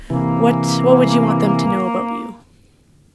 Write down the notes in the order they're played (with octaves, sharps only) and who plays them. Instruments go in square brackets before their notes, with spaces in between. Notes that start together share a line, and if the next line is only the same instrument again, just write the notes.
[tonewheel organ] C3 E3 [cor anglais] A#3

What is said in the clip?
what what would you want them to know about you?